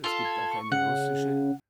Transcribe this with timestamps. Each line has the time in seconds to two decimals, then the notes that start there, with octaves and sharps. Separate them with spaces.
0.04 F4 A4
0.25 G#6
0.51 C#6
0.72 C#3 F#5